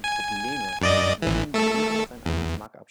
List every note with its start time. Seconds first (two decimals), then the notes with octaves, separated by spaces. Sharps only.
0.04 G#5
0.81 F#2 D5 D#5
1.22 A1 E3
1.54 A3 A4
2.25 E2